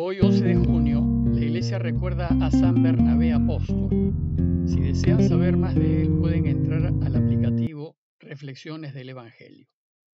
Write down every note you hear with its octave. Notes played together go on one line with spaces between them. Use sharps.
A#2 G3
F3
C2
A#3
C2
A#2
A#2
C2
C2 C4
C4
A#2
C4
D#2 A#3
F1
F1 G3
G3
D#2
F2
F1
C3 F3
G3
F3
F1
F2 D#3
G1
C3
G1
A#2